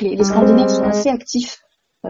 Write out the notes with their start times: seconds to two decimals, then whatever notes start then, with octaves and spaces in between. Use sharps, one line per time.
0.20 G3
0.30 G#3
0.42 C4
0.83 G#3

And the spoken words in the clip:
Les, Scandinaves sont assez actifs